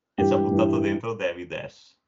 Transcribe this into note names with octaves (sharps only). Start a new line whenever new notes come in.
G2 E3 G4
G2 E3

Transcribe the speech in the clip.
e ci ha buttato dentro David S.